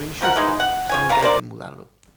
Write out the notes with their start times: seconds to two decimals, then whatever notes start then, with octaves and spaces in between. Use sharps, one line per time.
0.21 B2 F3 A#4 F#5
0.36 E3 G#3 D#4
0.60 F#5
0.89 F3 C#5 G#5
1.09 E3 F5 A5 A#5
1.21 D4 A#4 C5 D5